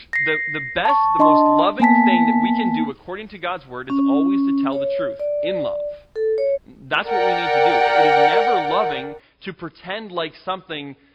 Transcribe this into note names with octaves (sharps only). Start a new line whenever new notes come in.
A#6 C7
A5 C#6
D4 D#5 A5 C6
A#3 B3 G#5 A5 B6
C#4
C#5
D5
A4
C#5
A#4 D5 F#5 G5